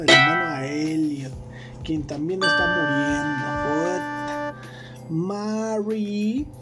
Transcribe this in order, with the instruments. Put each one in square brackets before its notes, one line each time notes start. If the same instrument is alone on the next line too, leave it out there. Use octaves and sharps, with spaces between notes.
[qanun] E5 F#5 G5 B5
[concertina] D4 D5 [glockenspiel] D6 G6 F#7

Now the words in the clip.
de la mano a Elliot, quien también está muriendo. Mary